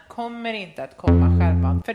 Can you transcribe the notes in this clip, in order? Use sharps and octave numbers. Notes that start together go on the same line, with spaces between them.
F2